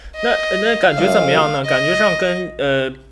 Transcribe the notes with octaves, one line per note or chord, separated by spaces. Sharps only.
D#5
F5
D#5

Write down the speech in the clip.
那那感觉怎么样呢？感觉上跟呃